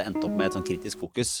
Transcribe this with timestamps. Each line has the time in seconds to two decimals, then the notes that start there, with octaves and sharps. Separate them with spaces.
0.15 D#4
0.27 G#3
0.39 F#4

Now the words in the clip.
det endte opp med et sånn kritisk fokus.